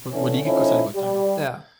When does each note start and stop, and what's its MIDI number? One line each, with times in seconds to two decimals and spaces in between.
0.11 0.40 50
0.11 0.40 52
0.11 0.40 57
0.11 0.40 61
0.45 0.83 53
0.45 0.83 61
0.45 0.83 63
0.45 0.83 64
0.45 0.83 69
0.95 1.42 55